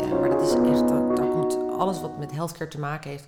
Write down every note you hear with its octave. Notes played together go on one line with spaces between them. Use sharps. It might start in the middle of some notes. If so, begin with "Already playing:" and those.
Already playing: D#4 F#4
C#4 F4
F4 G#4
B3 D#4
D#4 F#4